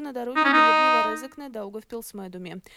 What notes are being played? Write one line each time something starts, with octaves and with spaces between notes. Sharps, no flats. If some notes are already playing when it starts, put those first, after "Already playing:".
D#4
C#4
D#4